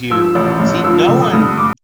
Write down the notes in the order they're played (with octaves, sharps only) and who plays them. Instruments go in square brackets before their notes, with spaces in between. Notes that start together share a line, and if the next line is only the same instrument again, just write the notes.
[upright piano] F3 E6
A1
G2
F3 E6
D3
D#6
G2
D6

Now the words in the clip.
you see, no one,